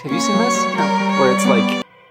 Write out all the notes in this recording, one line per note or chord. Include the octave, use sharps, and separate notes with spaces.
A#3 C#4 C#5
F#3 A#3
G3
G3 A#4
G3
C#5
G3
G3 B3 D5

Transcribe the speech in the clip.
Have you seen this? No. Where it's like